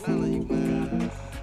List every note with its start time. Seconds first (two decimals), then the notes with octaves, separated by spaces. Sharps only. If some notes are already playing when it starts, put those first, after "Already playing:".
0.07 E3 A3 C4 E4 G4
0.50 E3 A3 C4 E4 G4
0.91 F3 A#3 E4